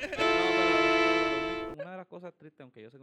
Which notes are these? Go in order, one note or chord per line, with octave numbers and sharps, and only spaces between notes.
E4 F4 A4